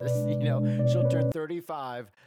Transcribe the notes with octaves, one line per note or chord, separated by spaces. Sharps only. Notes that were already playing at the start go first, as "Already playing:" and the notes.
Already playing: B2 B4 D5
G#3 D4
B2
G#3 D4
B2 D5
C#5
A3 C#4 B4